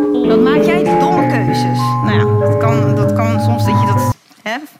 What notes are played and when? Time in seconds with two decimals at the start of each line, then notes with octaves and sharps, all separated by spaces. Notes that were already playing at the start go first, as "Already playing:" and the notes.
Already playing: D4 G#4 C5
0.14 B3
0.24 F3 A3 A4
0.55 E3 G#3 D5
0.85 D3 F3 G#5
1.16 B2 D3 C5
1.48 B2 D3 G#5
1.79 C6
2.04 G#2
2.09 A2 G#4
2.41 D5
2.49 D3
2.62 C3
2.72 B2 D4
2.89 A2
3.03 G#2 D5
3.34 A2 G#5
3.65 G#2 B2 B5
3.96 B2 C5